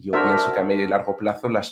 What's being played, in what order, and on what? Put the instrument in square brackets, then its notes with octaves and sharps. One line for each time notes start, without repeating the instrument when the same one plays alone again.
[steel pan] D4 F#4 A#4 C5 E5